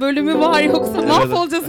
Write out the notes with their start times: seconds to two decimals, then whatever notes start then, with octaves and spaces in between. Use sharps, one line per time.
0.18 G3
0.33 C4 F#4 B4
0.50 G3
0.65 C4 F#4 B4
0.82 A3
0.97 E4 A4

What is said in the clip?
bölümü var yoksa evet. mahvolacağız